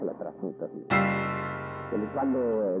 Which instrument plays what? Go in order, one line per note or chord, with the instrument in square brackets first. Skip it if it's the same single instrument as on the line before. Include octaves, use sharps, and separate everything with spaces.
[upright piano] F#1 G3 F4 E6 C7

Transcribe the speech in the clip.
a la transmutación. Cuando eh,